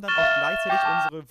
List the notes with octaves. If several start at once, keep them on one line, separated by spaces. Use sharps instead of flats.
C#6 F6 A6 E7 G7
E5
F5
G5 D6 G6 A#6
A5